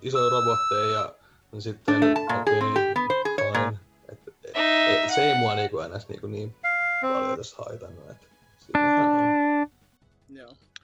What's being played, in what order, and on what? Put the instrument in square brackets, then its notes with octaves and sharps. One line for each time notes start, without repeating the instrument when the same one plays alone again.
[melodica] E6
[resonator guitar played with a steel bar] D4
A3
A5
A#2
G#4
C4
G4
B3
C5
G#4
C#5
A#2
[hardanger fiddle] D#4 E5
F#5
[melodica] F5
C4
[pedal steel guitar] D4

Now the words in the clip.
isoja robotteja ja no sitten okei, okay, fine. Et, et, et, se ei mua niinku enää niinku niin paljon tässä haitannut, että siinähän on. Joo.